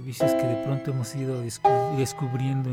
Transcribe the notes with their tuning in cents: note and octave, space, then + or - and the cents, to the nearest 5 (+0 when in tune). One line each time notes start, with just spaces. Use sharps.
C4 +0 E4 +0
G4 +40 D#5 +0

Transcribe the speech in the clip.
vicios que de pronto hemos ido descubriendo